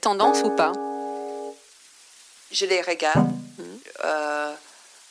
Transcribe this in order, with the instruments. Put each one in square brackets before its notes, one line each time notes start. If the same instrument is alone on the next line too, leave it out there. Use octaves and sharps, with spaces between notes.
[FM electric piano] C#4 G#4 A#4 D5 F#5 G#5
[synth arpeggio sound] C#3 E3 G3 G#3 B3